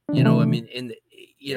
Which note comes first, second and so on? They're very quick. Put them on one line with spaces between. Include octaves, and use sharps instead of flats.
D4 D#3 C3 E3 A3